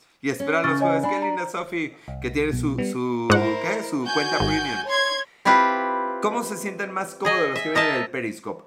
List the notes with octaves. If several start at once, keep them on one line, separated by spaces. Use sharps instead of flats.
C#4
C#3 C#6 F6 A6
C#5 D#5 G#5
D4 G#5 B5
A#5
C2
B1 B2
G3 B3
G#2 E4 A#4 C5 F#5
F#4 G#5 G6
G#1
C#5 C6 G#6
C4 E4 F4 G4 B4
G#4 D#5 G#5
E5
A#4 D#5 E5 A5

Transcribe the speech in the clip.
y esperan los jueves. Qué linda Sofi que tiene su, su, ¿qué? su cuenta premium. ¿Cómo se sienten más cómodos los que vienen del Periscope?